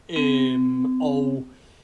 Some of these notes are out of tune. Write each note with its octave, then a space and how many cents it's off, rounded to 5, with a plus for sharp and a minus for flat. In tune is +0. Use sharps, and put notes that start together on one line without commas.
C4 -35